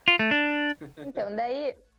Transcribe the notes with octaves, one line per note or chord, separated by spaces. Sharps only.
F4
A3
D4